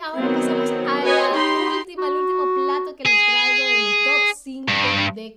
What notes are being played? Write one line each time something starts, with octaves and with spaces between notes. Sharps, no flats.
D#3 F#3 B3 C4
F#4 B4 C#5 D#5 G#5
D#4 G4 B5 C6
F#4
G#4
G2